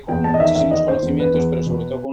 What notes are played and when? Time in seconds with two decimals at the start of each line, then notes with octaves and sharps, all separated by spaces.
0.08 E2 G5
0.24 A5
0.34 D#5
0.40 D#3 E5
0.55 E5
0.71 D#3 D#5
0.88 C5
1.03 E2
1.20 B4
1.34 E2
1.67 B2